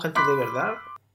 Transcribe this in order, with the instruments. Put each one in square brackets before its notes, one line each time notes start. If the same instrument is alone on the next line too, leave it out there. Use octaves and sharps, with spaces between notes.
[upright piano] B5 C6 D6 F#6 B6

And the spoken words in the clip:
gente de verdad.